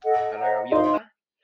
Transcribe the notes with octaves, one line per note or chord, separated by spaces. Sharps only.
A4 D#5 F#5
C5 D#5 F#5 A#5
D#4 C5 F5 C6